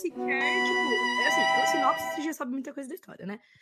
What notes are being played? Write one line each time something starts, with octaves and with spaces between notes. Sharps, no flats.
B3 F#4
B5
E5 G5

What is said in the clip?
sequer, tipo, é assim, pela sinopse você já sabe muita coisa da história, né?